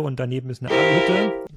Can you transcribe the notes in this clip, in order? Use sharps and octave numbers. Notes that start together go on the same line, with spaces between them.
E4 G4 A#4 C5 F5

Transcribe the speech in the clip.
und daneben ist eine Aluhütte,